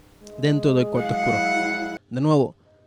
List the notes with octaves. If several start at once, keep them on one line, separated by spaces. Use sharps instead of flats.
G#3
F#3 E4 F5 F#5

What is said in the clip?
dentro del cuarto oscuro. De nuevo,